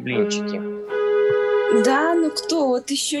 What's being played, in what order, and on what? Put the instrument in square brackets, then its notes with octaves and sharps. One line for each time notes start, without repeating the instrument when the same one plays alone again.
[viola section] G#3
G#4 B4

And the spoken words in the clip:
блинчики. Да, ну кто вот еще